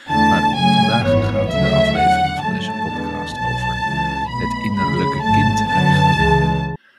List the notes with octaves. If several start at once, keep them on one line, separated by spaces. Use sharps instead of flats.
E2 D3 A3 A5
F#2 C#3 F#3 A3 G#5
G#1 F#2 E3 B3 C#5
D2 C#3 F#3 A3 E5
E2 D3 F#3 F#5
G#2 F#3 A3 A5
E2 D3 G#3 B3
B1 B2 F#3 A5
C#2 C#3 E3
B1 B2 A3 B5
D2 C#3 G#3 B5
G#1 G#2 F#3 A3 A5
F#2 D3 F#3 B3 A5
C#2 C#3 E3 G#3